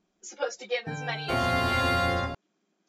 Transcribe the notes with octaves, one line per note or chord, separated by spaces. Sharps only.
D3 G5
D#1 F2 B2 C4 C#4 F4 E5 F5